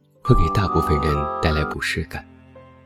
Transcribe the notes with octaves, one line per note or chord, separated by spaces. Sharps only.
G2 E3 G3 D6
E3 G3 B3 D4 F#4 D#6
F3 A3 C4 E4 G4 E6
D3 G3 B3 F6